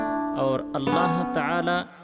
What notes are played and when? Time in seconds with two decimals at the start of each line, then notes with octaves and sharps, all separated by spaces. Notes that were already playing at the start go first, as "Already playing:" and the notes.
Already playing: A3 D4 E4
0.87 B3
0.92 C#4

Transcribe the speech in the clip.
اور اللہ تعالی